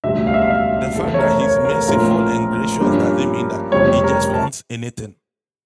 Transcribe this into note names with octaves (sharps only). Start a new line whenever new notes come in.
E1 D2 C#3 G3 E5
F5
E5
F5
E5
E5
F1 E2 C#3 E3 A3 A4
C#5
A#4
C#5
A#4
A#1 A2 F3 C#4 F4 A#4
G2 F3 A#3 C#4
F1 F2 C#3 G3 C#5
A#4
A5